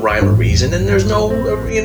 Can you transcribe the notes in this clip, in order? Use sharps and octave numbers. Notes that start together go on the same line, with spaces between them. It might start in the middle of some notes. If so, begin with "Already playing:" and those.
G2
A2
E2
F#2
G2
F#2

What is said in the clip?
rhyme or reason, and there's no, you